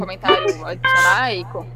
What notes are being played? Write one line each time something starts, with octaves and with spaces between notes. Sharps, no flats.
D5
D#5
C5